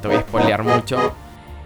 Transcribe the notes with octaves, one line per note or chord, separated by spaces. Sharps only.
C#3 F#3 B3 D#4
C#3 F#3 B3 D#4
B2 F#3 B3 G#4 D#5
B2 F#3 B3 G#4 D#5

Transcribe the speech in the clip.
te voy a spoilear mucho,